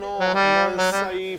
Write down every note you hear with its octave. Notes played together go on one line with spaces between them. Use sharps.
F#3
G3
F#3
G3